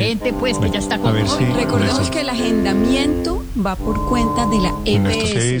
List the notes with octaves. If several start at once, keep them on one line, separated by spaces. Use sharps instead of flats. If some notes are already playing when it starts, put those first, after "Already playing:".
G#2
G2 C3
D3
C3
C3
C3
F2
G2 D3
G#2
G2
G#2
G2
G#2
G2
G#2
G2 A#2
C3
D3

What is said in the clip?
gente, pues, que ya está con ver COVID. si- Recordemos Néstor. que el agendamiento va por cuenta de la EPS.